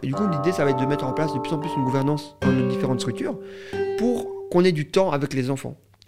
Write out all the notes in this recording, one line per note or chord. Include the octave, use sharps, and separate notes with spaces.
G2
A4
A#5
G3 C5 C#5
G4